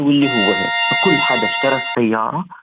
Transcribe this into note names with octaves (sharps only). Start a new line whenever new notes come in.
F5 A#5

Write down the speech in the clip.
واللي هو هيك. فكل حدا اشترى السيارة